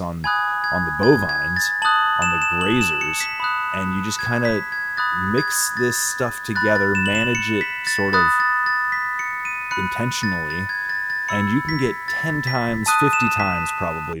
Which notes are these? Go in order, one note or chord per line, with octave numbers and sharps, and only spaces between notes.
G#5 B5 D#6 F#6 G#6
G#6
G#6
G#6
A6
A5 D#6 F#6 F#7
E7
E7
F#7
E7
C#7
B6
B5 D#6 F#6
G#6
B6
G#6
B5 D#6 F#6 A6
G#6
A6
B5 F#6 A6
A6
E7
F#7
E7
C#7
B6
A6
B5 D#6 F#6 A6
A6
A6
B6
C#7
D#7
B5 F#6 C#7
A6
A6
G#6
A6
A6
B5 E6 C#7
B6
A6
B6
A5 D#6 F#6 D#7
E7
B6